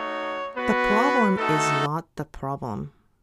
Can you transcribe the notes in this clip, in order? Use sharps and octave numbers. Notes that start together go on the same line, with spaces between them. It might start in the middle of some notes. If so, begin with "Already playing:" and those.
Already playing: A3 D#4 F#4 C#5
B3 F#4 B4
A3 D#4 F#4 A4